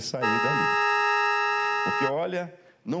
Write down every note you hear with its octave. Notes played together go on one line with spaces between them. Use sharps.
G#4 A#5 E6